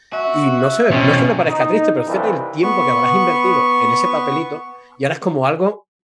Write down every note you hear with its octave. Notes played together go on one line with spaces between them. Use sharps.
F#4 E5
E2 B2 C4 C#4
D#4
C2 G2 E3
B3 C#6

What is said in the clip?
Y no, sé, no es que me parezca triste, pero fíjate el tiempo que habrás invertido en ese papelito y ahora es como algo,